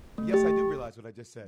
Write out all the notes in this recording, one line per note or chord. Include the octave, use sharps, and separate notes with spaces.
A3
G4